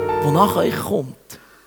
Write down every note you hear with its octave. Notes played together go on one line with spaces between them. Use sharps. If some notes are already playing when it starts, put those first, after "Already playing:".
Already playing: G2 D#3 F#3 D#4 F#4 A4 A#4
A5